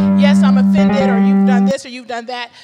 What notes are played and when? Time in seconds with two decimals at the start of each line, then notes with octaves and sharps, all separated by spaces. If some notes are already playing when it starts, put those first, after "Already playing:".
Already playing: G2 G3
0.78 G3
0.89 G#3
1.00 G3